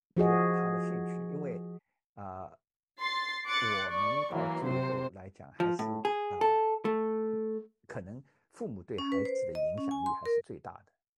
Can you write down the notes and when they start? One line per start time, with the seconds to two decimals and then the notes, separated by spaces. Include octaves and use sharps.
0.17 F3 F#4 G#4 D#5
3.00 C6 A6 C7
3.46 C6 D6 F#6 A6 C#7
3.87 D5 C#6
4.33 E3 F#3 A#3
4.65 C3 C5
5.60 F3
5.79 A2
6.05 G#4
6.41 A4
6.85 A3
8.98 C#4
9.12 B4
9.25 C5
9.55 D#5
9.78 C#4
9.91 G#5
10.06 C6
10.25 A#4